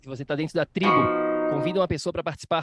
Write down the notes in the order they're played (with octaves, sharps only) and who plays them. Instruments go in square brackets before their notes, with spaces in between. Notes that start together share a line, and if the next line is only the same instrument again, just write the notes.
[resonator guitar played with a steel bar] B2 F3 [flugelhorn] D#4